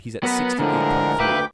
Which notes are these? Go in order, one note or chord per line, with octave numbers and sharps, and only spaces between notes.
F#3 B3 A#4 B4
A2 D3 F3 G#3 A#4
D2 B4 E5 F5 G5 D6